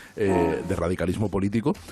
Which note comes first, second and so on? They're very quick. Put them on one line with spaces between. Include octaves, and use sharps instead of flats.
C#3 E3 F#3